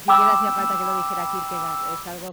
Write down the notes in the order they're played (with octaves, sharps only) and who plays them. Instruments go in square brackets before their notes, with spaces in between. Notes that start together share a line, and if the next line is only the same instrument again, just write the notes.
[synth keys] G5 B5 D6 E6